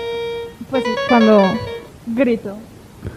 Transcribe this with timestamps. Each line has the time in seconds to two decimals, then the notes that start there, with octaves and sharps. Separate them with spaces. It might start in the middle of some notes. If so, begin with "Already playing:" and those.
Already playing: A#4
0.74 A#4
0.85 B4
0.97 C#5
1.09 D5
1.20 C#5
1.31 C#5
1.38 D5
1.43 C#5
1.54 B4
1.66 A#4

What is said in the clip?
pues cuando grito.